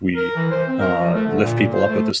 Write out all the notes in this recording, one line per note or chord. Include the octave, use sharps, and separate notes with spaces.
A#4
E3
C5
C4
A#4
F3
A3
D3
A#2
C5
A3